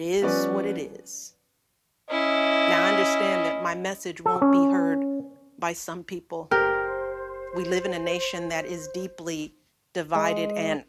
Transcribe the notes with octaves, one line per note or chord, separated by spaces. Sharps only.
F3 G3 B3 C#4 B4 D5
C#4 E4 D#5
A4
C#4
F#1 G4 A#4 C5
G#3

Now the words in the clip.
is what it is. Now, I understand that my message won't be heard by some people. We live in a nation that is deeply divided, and